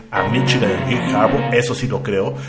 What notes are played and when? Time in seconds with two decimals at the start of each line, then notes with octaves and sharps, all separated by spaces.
0.17 C3 A#4
0.32 F#3 A#3
0.47 C3 F#4
0.62 F#3 A#3
0.68 F#4
0.77 C3 G#4
0.92 F3 A#3 F#4
1.07 C3 C4
1.16 C#4
1.22 F3 A#3 C4
1.36 A#2 A#3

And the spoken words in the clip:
a Michigan y. Harbaugh, eso sí lo creo.